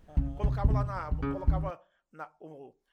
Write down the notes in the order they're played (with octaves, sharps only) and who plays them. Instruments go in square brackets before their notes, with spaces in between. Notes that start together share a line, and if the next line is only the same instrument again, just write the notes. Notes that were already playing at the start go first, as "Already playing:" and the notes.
[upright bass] C#3
C3
C#3
C3
D#3
C#3
D#3